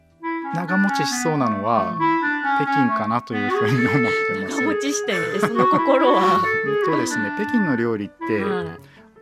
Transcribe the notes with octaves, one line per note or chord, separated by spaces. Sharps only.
E4
C#4
D4
C#4
B3
A3
A3
E4
D4
C#4
C#4
A3
B3
F#4
G#4
G#4
A4
A4
G#4
G#4
A4
G#4
F#4
E4
E4
F#4
E4
F#4
A4
G#4
F#4
E4
D4
E4
G#4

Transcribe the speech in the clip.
長持ちしそうなのは、うん、北京かなというふうに思ってます、長持ちしてその心は？とですね北京の料理って、はい、